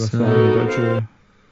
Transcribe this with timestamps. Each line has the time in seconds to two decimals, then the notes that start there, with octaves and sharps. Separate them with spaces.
0.21 B3 D#4 F#4 A4 A#4
0.66 C4 C5 F5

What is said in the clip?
was ja. Eine deutsche,